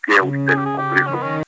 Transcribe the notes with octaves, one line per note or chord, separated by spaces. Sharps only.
C#3
G#4
G4
G#4
G4
D#3 C#4
B3
C#4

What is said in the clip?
que hay ahorita en el Congreso,